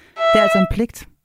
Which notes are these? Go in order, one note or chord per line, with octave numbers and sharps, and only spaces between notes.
E5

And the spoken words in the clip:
Det er altså en pligt,